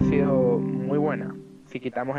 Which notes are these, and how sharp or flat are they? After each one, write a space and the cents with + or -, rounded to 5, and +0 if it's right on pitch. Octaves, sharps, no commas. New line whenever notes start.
D3 +20 G3 -15 C4 +0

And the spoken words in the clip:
sido muy buena, si quitamos